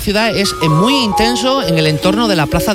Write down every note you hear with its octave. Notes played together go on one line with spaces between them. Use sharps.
F#4 F6
D#6
B5
A#4 C#5 C#6
A#5
F#4 G#5
A#4 C#5
D#4
F#4 C#5